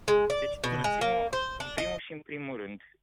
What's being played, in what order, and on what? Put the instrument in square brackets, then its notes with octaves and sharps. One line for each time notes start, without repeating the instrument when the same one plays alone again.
[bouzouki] G#3
D5
B2
G#3
A#3
C5
D4
D#5